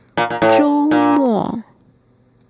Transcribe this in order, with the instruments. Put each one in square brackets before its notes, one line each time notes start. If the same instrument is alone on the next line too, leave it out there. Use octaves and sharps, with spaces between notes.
[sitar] A#2
A#2
A2
A#2